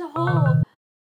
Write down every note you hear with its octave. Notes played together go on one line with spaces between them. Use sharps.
C3
A#2 D#3
C3
D#3